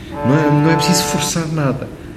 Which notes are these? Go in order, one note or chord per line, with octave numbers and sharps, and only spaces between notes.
D3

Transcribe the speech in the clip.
Não é, não é preciso forçar nada.